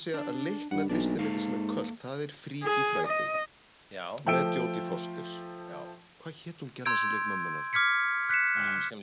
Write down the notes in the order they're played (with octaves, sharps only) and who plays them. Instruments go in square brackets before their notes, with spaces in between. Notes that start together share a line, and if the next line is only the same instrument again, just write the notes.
[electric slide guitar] D4
[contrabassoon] G2 [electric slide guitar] F#5
[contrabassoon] B1 [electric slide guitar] A#3 D4
[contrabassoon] G#2 [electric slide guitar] A#3 A4 F5
[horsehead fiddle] G#4
D#5
[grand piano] F3 A3 G5 E6 D7
[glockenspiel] A#5 C6 E6 G6 G#6 D7
D6 F6 G#6 B6 C#7
F#6 B6 C#7 E7